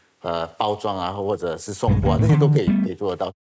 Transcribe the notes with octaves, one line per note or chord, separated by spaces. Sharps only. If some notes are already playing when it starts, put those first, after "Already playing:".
A#1 G2 F3 G#3
D1 A#3
D2 A2
D3 E3
G3 A3 B3